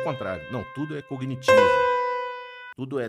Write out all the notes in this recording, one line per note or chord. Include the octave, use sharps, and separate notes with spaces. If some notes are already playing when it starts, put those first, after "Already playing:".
Already playing: C5
C5
B4